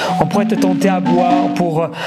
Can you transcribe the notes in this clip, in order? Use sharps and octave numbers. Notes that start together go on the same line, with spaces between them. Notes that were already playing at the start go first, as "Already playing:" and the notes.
F3 F#5
A3
C#4
F#3
B3 A5
F#5
D4 F5